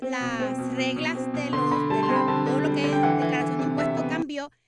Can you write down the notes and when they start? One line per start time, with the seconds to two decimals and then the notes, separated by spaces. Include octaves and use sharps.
0.02 C4
0.20 B2
0.40 C4
0.58 B2
0.77 B2
0.96 B2
1.15 C4
1.34 B2
1.53 D3 C6
1.71 D3 B5
1.90 G3 A5
2.03 C6
2.09 C4
2.16 B5
2.28 D3 A5
2.46 D3
2.65 G3
2.84 D3
2.93 G5
3.03 E3 F#5
3.22 E3
3.41 E3
3.59 C3
3.78 C3 E5
3.97 B3